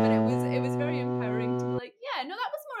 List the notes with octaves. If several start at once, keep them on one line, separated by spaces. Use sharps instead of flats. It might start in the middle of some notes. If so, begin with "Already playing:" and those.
Already playing: A2
B2